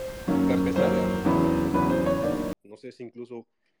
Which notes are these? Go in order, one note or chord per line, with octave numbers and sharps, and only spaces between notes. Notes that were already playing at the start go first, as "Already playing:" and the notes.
Already playing: C5
F#2 D#3 F#3 A#3 C#4
F#2 D#3 F#3 A#3 C#4 C5
E2 C#3 F#3 B3 E4
E2 C#3 F#3 B3 E4 B4
C5
C#5
D3 F#3 A#3 D#4 D5